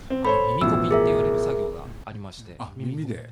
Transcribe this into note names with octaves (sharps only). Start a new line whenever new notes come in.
C4
A4 C5 C#5 B5
A1 B2 F3 E6
G#4 A#4 E5